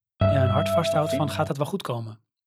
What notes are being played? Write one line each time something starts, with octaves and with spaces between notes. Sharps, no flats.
G2 E5